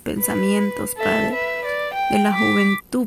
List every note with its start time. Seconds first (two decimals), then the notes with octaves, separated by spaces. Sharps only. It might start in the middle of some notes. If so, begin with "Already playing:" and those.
0.19 B4
0.97 A4 E5
1.33 B4 E5
1.65 D5
1.94 G5
2.32 D6 B6